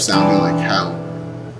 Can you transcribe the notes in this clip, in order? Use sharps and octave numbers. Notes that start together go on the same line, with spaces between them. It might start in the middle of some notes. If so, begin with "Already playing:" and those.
E3 C4 D4 E4 D5 A5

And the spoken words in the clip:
sounding like how